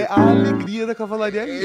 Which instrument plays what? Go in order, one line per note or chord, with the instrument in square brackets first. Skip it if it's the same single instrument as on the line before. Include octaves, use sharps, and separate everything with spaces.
[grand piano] A2 G3 C#4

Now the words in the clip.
é a alegria da cavalaria geek.